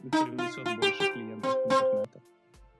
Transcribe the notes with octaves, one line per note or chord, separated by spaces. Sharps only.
D#4
F4
F4
G4
G4
C4
C4